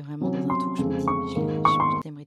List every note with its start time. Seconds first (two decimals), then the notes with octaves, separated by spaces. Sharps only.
0.20 C3 F#3 C#4
0.50 C6
0.79 F2 C#3 G#3 C4
1.08 C#6
1.36 G#2 D#3 A#3
1.65 C#6
1.80 C6